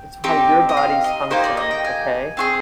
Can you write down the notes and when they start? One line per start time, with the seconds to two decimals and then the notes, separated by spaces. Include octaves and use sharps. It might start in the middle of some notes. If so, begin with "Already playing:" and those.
Already playing: G5
0.24 C4 D#4 G4
0.69 D#5
0.77 F5
1.04 D#5
1.31 A#3 D#4 G4 C5
1.44 D5
1.57 D#5
1.71 G5
1.84 G#5
2.37 C4 F4 G#4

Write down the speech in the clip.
It's how your body's functioning. Okay,